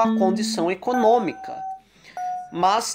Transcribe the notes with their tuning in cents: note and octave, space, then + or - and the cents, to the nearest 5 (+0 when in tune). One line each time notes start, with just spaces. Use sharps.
A3 +10
G5 -45
F#5 -30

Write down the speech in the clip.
a condição econômica, mas